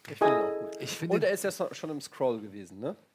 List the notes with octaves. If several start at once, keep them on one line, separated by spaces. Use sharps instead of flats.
E4 G#4 A4 D#5 G#5 D#6